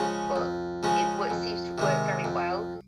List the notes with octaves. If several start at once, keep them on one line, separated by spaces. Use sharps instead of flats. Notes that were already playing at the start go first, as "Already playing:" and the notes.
Already playing: C#3 F3 G#3 C#4
F2
C#3 F3 G#3 C#4
F2
C3 D#3 G#3
F2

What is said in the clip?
but it seems to work very well.